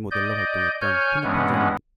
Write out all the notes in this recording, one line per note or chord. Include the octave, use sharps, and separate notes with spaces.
D5 D#5 G6
C#5 G#5 F6 G6
G2 E3 G#3 B3 C#4 F#5